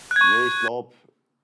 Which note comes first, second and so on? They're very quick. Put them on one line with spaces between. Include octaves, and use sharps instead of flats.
F#6 G#6 C#6